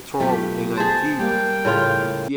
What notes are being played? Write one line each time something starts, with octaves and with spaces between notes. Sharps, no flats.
B2 F#3 A3 F4 G4
G#4 C5 A5
G3 A#3 G5
A2 C#3 F4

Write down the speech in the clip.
Trump en Haití. Haití